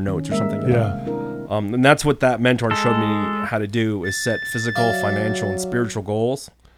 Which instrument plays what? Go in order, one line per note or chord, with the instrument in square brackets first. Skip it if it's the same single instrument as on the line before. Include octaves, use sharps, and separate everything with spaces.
[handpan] D#3 C#4
G3 G#3 A#3 A#4 E5
C3 G#3 F5
C4 D4 E4 A#4
[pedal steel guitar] G#3 A4
[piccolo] A6
[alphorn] F#3 [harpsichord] D5 E5 F5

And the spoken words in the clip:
notes or something. you know? Yeah. Um, and that's what that mentor showed me how to do is set physical, financial, and spiritual goals